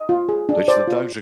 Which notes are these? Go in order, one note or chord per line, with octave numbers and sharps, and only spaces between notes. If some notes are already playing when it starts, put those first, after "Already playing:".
Already playing: D#5
F4
G#4
D4
C5 D5
F4